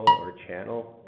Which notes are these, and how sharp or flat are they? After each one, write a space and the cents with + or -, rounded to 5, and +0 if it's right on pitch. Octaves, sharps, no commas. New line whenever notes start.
B5 -45